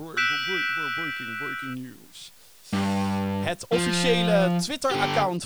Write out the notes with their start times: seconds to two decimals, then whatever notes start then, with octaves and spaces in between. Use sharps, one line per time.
0.17 E6 F#6 G6 B6 D7 E7
2.73 G2
3.73 F3
4.91 D3 G4